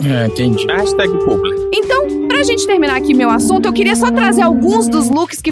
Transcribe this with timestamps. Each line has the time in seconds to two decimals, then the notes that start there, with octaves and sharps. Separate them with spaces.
0.13 A4
0.28 F#4
0.42 G4
0.56 A4
0.71 G4
0.85 G4
0.99 A4
1.14 G4
1.85 F#4
2.04 D4
2.23 D#4
2.43 G4
2.71 F#4
3.00 D4
3.19 A#3
3.38 A3
3.57 A#3
3.71 A#3
4.00 A#3
4.14 A#3
4.27 C4
4.33 A#3
4.53 A3
4.72 A#3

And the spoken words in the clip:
É, entendi. Hashtag publi. Então, pra gente terminar aqui meu assunto, eu queria só trazer alguns dos looks que